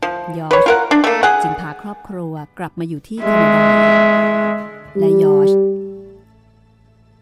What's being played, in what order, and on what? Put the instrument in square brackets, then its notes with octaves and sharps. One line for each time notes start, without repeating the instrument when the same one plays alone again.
[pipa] F3
B4 C#5
F4 A#4 F#5
D4
A3 A#3
G#4 F#5
[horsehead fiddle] G#3 E5
[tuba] G3